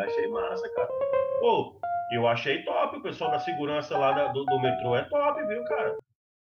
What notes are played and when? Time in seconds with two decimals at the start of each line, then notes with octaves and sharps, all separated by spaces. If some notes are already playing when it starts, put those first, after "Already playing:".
0.07 A#4
0.78 B4
0.90 C5
1.01 C#5
1.13 C5
1.83 F5
3.24 F#5
3.95 G5
4.12 G#5
4.48 F#5
4.65 E5
5.35 D#5
5.71 A4